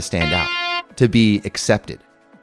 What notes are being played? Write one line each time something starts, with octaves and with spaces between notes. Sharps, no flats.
F4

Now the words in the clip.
stand out, to be accepted.